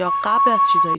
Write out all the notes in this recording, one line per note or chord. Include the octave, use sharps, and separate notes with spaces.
C#6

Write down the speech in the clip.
ها قبل از چیزهای